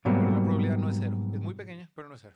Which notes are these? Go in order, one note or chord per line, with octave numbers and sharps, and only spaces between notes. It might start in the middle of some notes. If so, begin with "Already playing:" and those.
G#2 B2 F#3 G3 A#3 C4